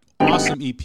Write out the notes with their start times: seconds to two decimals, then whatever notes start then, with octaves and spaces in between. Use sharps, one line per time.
0.20 F#2 D3 G3 B3 D#4 G5
0.33 F#5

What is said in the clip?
awesome EP.